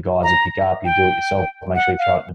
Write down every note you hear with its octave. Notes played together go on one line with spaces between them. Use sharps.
A#5
G5
F#5
F5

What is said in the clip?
guys to pick up. You do it yourself. Make sure you throw it in the